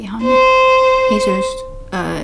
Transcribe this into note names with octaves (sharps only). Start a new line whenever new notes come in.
C5